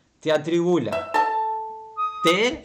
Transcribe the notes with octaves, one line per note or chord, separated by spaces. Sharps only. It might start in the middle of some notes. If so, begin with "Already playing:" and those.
E5
A4 A5
D#6